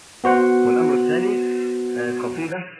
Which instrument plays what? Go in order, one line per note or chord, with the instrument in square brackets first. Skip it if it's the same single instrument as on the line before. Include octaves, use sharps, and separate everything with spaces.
[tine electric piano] B3 F#4 C5 F#5